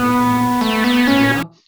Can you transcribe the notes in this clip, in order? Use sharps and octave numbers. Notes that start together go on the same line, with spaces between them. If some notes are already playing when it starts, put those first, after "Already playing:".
Already playing: B3
A3
B3
C#4